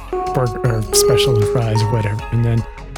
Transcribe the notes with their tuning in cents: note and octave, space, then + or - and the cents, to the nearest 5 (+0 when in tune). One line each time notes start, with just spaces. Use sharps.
F#4 -10
G#4 -25
A#5 -25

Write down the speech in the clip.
burger or special and fries or whatever and then